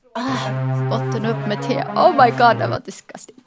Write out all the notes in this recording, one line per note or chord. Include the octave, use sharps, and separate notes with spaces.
C3
C#3
G#3
A#3
C3
A#2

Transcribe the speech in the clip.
botten upp med te. Oh my god, det var disgusting.